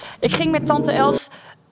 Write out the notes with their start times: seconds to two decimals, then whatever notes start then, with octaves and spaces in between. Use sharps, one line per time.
0.23 D#3 F#3
0.45 C#3 C#4 E4
0.58 C#3 A#3 B3 D#4
0.77 A#4
0.97 G#3 B3 F#4 B4 C#5